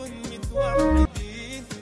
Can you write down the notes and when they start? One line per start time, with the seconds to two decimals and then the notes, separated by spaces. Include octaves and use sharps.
0.54 D#1 C#5
0.76 D#4
0.89 C2